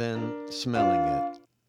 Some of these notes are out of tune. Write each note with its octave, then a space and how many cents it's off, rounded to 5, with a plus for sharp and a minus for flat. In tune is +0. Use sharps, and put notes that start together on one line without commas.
D4 +0 A#4 +5
D4 -40 F4 +0 B4 +0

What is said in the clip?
then smelling it,